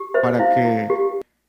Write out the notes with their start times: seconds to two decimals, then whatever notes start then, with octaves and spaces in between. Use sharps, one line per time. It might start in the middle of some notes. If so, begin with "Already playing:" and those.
Already playing: G4
0.14 C5 E5
0.40 E4 F5
0.65 E4
0.90 G4